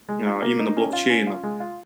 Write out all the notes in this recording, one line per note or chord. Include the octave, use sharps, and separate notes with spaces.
G#3
F4
A#3
D#4
C#4
F4
C#4
F4
G#3
F4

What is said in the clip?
именно блокчейна